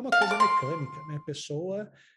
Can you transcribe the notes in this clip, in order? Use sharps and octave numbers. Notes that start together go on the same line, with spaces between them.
F5
A5
D6
C6